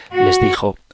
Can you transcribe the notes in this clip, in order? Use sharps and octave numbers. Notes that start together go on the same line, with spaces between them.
F#4